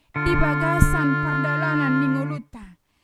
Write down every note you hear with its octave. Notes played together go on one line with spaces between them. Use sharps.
D3 F4